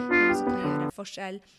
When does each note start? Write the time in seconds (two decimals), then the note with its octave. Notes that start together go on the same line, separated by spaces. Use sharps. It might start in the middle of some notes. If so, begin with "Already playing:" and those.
Already playing: B3
0.10 D4 F4
0.29 G4
0.47 B3
0.64 D3